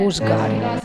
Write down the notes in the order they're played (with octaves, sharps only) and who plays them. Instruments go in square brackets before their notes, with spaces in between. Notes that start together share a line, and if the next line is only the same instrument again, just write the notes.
[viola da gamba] A2 [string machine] E3 G#3 C4 E4